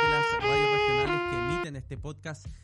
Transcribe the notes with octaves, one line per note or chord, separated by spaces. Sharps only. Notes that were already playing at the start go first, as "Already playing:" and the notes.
Already playing: A#4
G#4
F4